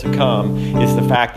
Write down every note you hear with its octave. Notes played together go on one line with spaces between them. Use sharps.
C3 G3 D4 A4
C3 G3 D4 A4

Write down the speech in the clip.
to come is the fact